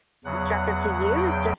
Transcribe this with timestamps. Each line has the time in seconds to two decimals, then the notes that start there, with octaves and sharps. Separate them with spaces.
0.24 E2 C#3 F#3 F#5
1.17 G5